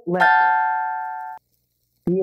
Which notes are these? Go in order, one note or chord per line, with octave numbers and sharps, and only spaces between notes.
F#5 A5 F6 G6 A6